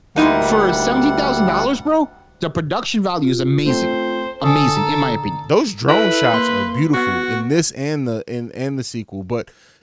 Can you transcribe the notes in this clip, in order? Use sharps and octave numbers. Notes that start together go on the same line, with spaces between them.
D2 G3 A#3 D#4 E4 F#5
F4
A3 C4 C5
D3 A4 D5 G#5 D#6
A#5
E4 A4 B4 E5
A#3 C6
B3 F#4 C#6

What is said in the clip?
For seventeen thousand dollars, bro, the production value is amazing, amazing in my opinion. those drone shots are beautiful in this and the and and the sequel but